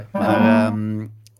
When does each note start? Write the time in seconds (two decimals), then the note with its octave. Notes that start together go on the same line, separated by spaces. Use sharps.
0.15 G3
0.20 G#3
0.26 A2
0.32 G3
0.37 A#3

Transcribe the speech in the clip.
Maar ehm,